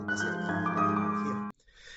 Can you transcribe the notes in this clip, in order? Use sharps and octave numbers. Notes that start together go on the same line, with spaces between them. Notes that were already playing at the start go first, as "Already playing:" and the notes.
Already playing: G#2
F#6
F3 G6
G#2 G#6
D6
G#2 D#6
D6